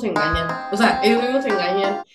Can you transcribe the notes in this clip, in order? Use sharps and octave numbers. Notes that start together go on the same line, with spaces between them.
G#3
C4
C4
C#5
G4
F4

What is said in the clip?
se engañan, o sea, ellos mismos se engañan,